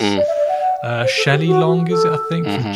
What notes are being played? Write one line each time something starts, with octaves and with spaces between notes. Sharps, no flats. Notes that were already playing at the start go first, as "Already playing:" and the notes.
D5
E5
D5
F#5
F#5
C5
A4
G4
F#4
A4